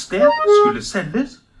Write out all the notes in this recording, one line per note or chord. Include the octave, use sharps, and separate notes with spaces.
D5
A#5
D#5
G#4